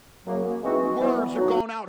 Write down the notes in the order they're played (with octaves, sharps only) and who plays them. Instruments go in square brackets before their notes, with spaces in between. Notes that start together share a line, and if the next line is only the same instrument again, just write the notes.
[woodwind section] F#2 C#3 F#3 A#3
E3 G#3 C4 D#4 F#4
E3 G3 B3
A2 F#3 B3 D#4 F#4